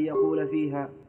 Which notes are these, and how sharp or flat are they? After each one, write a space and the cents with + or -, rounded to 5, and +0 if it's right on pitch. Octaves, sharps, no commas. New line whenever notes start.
G4 +25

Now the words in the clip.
يقول فيها.